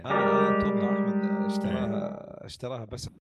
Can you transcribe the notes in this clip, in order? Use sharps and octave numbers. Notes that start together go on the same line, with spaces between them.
G3 G#3 G4 A#4 D5